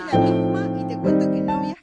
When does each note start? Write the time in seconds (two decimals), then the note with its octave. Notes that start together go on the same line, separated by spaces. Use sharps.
0.12 A2 F3 A3 C4 D#4 G5
1.03 D#3 G3 C4 D#4
1.48 A5